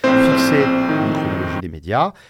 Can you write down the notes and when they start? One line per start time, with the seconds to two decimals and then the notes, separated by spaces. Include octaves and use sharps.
0.03 A#1 A2 C4 C5
0.32 C4 C5
0.60 C4 C5
0.89 A#1 A2 D#3 D#4